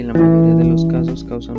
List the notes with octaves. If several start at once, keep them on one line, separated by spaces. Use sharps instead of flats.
E3